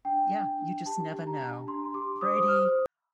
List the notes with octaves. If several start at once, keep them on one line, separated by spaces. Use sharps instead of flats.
D4 G5
D4
D4
G4 A5
G4
A#5
D4
D4 C6
G4 D6
C5 D#6
C5 F6